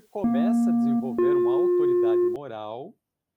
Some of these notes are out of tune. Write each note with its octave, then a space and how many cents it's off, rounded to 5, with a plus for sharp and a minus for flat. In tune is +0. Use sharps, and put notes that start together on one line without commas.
A#3 +15
F4 +30